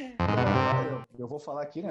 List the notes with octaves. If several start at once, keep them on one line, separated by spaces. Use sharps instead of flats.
F2
G#2
B2
G2
C3